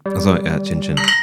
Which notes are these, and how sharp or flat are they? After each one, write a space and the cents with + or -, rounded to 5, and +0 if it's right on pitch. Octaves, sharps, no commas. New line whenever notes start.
G3 +0 D5 -35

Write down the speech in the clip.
Also ja, Gin Gin.